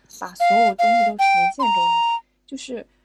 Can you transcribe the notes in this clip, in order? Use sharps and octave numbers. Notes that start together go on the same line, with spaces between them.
F5
F5
G5
C6
A#5